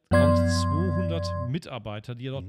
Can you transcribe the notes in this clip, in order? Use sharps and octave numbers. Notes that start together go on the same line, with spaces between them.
F#2 F3 B3 D5 C6 G#6